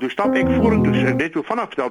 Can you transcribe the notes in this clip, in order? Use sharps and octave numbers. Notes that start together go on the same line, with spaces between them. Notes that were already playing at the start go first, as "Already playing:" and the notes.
C4
E2
G#3
B2
C4